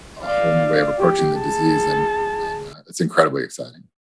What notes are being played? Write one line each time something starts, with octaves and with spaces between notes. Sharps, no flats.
D5 F5
G4
G#4 A5